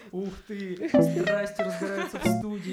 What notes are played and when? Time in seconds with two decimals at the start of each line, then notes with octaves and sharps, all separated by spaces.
0.94 E3 A3 C4 D5
1.27 D#5
1.59 E5
2.25 A#2 F#3 A3 F5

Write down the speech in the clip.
Ух ты, страсти разгораются в студии.